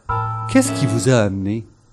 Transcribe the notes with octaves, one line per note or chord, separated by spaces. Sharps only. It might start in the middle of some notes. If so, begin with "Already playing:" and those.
A2 A#4 G5 A5 B5 E6 F6
A#1 F2 C#4 E5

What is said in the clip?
Qu'est-ce qui vous a amené